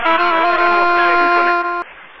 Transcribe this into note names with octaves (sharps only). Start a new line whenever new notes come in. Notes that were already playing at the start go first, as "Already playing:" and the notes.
E4
F4
E4
F4
F4
F4